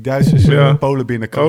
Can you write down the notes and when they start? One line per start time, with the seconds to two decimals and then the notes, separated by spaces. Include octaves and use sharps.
0.21 C3
0.27 D3
0.33 C3
0.39 F#2
0.44 D3